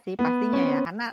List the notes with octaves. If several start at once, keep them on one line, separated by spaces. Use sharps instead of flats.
B3
C#4
C4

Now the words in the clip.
sih pastinya ya karena